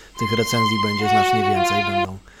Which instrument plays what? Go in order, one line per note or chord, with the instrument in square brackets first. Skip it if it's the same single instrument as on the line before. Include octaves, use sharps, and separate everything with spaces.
[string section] C6
F#4
F4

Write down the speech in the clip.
tych recenzji będzie znacznie więcej, będą